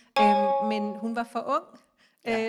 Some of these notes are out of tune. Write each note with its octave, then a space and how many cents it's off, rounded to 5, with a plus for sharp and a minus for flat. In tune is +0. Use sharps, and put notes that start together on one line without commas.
C#5 -20 G#5 +0 C#6 +0